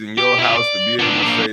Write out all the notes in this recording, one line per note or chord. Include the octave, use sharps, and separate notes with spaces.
G4
E4 F4
D5
B3 D4
A#3 D4